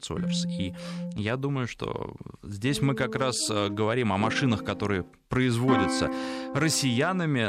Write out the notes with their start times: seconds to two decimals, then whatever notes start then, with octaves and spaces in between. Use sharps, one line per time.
0.17 F3
2.67 A3
3.40 D#4
4.18 D#3 F#3 A#3 C4
5.68 C4 E4 G5 C#6